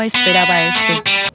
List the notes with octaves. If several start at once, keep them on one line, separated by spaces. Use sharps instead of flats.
B3
A3
G3